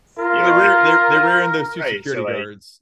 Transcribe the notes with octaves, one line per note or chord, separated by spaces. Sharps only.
F4 A#4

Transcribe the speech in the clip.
you know, rear like, they they rear in those two Right, security so, like, guards.